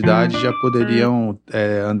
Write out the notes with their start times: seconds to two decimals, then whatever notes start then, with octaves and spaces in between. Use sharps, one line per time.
0.04 F3
0.34 D4
0.51 D6
0.81 G#3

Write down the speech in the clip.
idade já poderiam é,